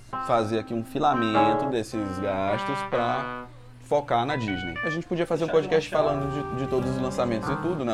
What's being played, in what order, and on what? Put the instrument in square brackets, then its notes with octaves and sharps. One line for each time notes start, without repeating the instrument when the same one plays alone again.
[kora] C4
C4 G5
G#2 D3 C#4 E5
[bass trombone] C4
G3
B2
[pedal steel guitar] B4
F#5
D5
[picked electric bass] G#1 E2 C#3 [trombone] G4
[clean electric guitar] G3 C#4 [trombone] C5
[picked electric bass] A#2 G3 A3 [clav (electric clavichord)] D3 D#3